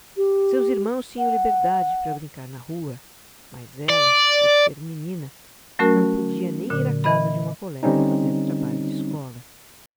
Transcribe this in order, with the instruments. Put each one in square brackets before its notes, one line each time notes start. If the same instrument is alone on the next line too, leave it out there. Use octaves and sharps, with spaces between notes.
[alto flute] G4
F#5
[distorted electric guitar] D5
[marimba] F#3 A3 C#4 F#4 A#4
A#2 D3
E3 D#5 B5
[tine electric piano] D3 G3 C4 C#4 D#4